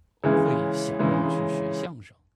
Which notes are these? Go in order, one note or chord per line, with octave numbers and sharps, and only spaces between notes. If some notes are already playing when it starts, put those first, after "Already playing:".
C#3 E3 G#3
C#3 E3 G#3